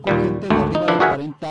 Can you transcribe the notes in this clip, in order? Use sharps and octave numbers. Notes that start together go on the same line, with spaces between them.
D#2 A#2 G3
G#1 D2 A3
D#4
F3 D4 E4 B4
F#4 G#4 A#4 E5 F#5 G#5